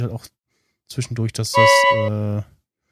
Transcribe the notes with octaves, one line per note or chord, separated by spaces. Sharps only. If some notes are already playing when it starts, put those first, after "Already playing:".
C#5 B5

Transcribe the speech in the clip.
halt auch zwischendurch, dass das äh,